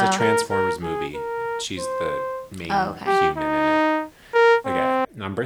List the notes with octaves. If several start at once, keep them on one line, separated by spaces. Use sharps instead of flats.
A#4
A#4
G#4
A#4
C5
G4
D#4
A#4
C4